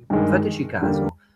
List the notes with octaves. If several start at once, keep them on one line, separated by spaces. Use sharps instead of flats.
G2 D#3 G#3
D3 G3 A#3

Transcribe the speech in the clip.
fateci caso.